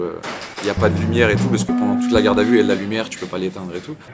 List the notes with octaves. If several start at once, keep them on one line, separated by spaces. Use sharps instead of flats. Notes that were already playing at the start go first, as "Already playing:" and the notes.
F#2 E3
A#2 F#3 G3
B3